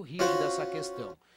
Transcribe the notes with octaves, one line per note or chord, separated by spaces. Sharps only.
C#4 F4 F#4 C5